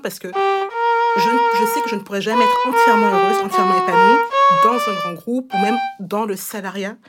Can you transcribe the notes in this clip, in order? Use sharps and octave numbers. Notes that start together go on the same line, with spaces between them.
G4
A#4
B4
A#4
G4
F#4
A#4
C#5
D5
G5